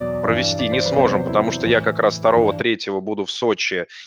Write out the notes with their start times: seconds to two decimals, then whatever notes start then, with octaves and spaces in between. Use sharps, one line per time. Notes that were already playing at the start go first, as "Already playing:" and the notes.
Already playing: E2 B2 F#3 D5
0.24 G2 E3
0.59 D5
0.72 C5
0.85 B4
0.94 E2 C3 F#3 C5
1.28 E4
1.63 A2 E3
2.33 G2 E3 D4